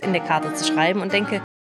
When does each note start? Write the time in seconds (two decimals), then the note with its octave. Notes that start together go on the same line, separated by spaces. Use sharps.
0.02 D#3 F#3 A#3 C#4 D4
0.40 D#4
0.51 D4
0.61 D#4
1.10 A2 F#3 A3 D4
1.23 C#4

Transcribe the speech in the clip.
in der Karte zu schreiben und denke,